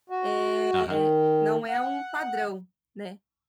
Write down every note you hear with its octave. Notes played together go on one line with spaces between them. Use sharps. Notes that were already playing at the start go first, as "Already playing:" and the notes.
F#4
D#3
F#5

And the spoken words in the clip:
É. Não é um padrão, né?